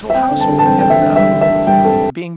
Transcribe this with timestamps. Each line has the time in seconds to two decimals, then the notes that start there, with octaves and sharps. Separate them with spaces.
0.10 E5
0.14 C4 G5
0.31 D3
0.40 A5
0.49 D3
0.58 A5
0.65 C4 G5
0.79 D3 G5
0.90 E5
0.99 D3
1.16 G3 E5
1.33 D3
1.41 E5
1.50 D3
1.67 G3 G5
1.84 C4 A4